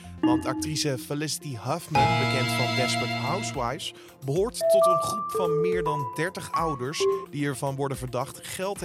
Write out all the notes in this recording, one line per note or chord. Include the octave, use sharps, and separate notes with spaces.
D#4
A#2 E4 F5 G#5
E5
D6
A4
B5
C#6
G4